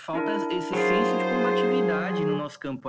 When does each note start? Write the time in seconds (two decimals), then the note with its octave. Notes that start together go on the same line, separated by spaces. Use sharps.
0.13 D4 E4 A#4
0.73 F#3 F4 G#4 C5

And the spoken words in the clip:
falta esse senso de combatividade no nosso campo